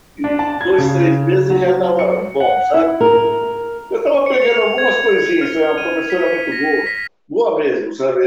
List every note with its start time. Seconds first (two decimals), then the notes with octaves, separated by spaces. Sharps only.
0.24 D4
0.39 A5
0.61 G#6
0.78 C#3
1.50 F#3
1.99 C#7
2.40 F#5
2.74 E4
3.00 A#4
4.26 C#7
4.42 F7
4.78 G#6
5.41 F6
5.78 D#7
6.10 B6
6.52 A#6
6.87 B6